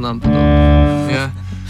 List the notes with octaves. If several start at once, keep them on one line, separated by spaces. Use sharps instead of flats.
D2 D3